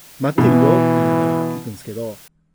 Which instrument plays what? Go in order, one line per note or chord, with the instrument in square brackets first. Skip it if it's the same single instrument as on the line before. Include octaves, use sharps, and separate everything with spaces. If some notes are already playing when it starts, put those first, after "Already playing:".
[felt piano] B2 [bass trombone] E3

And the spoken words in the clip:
待ってるよって言いながら行くんですけど、